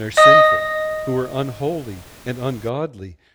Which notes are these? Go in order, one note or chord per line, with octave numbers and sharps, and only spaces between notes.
D#5 D#6 A#6